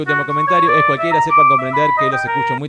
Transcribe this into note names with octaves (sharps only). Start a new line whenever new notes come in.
F#4
C#6
C#5
D5
E5
A#5
D6
E5
B5
D#5
G5
A#4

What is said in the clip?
último comentario es cualquiera sepan comprender que los escucho muy